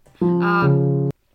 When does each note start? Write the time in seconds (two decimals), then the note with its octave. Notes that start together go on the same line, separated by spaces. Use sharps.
0.21 F3
0.62 C#3